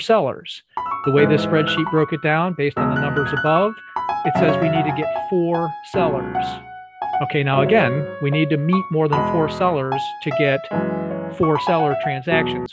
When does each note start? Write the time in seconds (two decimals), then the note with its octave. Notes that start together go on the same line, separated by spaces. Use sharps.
0.77 B5
0.86 E6
0.91 C#6
1.04 E6
1.17 G#2 E3 G#3 F#6
1.38 E6
1.57 E6
1.68 F#6
1.77 C#6
1.86 B5
1.97 C#6
2.76 E2 B2 G#3 E6
2.96 F#6
3.16 F#6
3.26 G#6
3.37 F#6
3.46 E6
3.55 C#6
3.96 B5
4.09 G#5
4.25 F#5
4.35 F#2 C#3 F#3 E5
4.49 C#5
4.62 E5
4.75 F#5
4.89 G#5
5.02 E5
5.16 G#5
5.54 G#5
5.94 C#2 B2 F#3
6.35 F#5
7.02 G#5
7.13 F#5
7.53 G#2 F#3 E5
7.66 C#5
7.80 C#5
8.32 C#5
8.73 C#6
9.13 E2 B2 G#3 B5
9.92 G#5
10.31 E5
10.71 F#2 E3 G#3
11.11 C#5
11.43 C#6
11.55 B5
11.67 G#5
11.79 F#5
11.91 E5
12.03 F#5
12.31 E2 B2 F#3